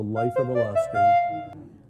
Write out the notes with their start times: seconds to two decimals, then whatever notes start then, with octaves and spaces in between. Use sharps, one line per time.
0.16 F5
0.36 C5
0.55 D5
0.75 E5
0.94 F5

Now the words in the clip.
life everlasting. Amen.